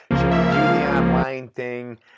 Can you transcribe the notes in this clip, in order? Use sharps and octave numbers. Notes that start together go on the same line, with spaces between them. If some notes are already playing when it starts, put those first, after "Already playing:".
C#2 C#3 F3 A#3
E5
F5